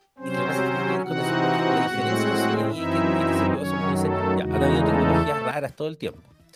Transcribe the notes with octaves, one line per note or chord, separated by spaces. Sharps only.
C3 F#3 C4 C#4 C5
C3 E3 C4 D#4 F#4 F#5
A2 G#3 C4
F#2 E3 C4 D#4 E4 E5
F#2 D#3 F#3 C#4 C#5
A3 A4
E2 C#3 E3 G#3 D#4 F#4
A3 A4